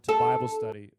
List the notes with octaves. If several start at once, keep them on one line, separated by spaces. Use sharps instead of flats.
A4